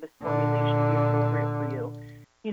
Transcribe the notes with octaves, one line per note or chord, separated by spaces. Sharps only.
A#2 D3